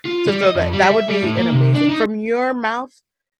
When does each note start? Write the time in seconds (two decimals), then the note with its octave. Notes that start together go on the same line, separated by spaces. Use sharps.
0.05 F4
0.27 G3
0.43 D#5
0.55 F2
0.73 G3
0.91 E5
1.08 G3
1.22 A2
1.37 A#3
1.52 C3
1.74 D4
1.89 D#4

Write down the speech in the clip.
to throw that. That would be an amazing from your mouth